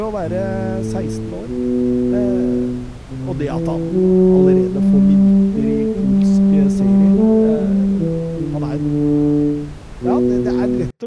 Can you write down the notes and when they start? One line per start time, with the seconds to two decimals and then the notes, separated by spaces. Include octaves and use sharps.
0.24 A2
1.46 B2
3.09 C3
3.50 E3
3.91 F#3
4.72 G3
5.54 A3
5.95 G3
6.76 G3
7.17 A3
7.58 G3
7.99 E3
8.39 D3
8.80 D3
10.02 B2
10.43 B2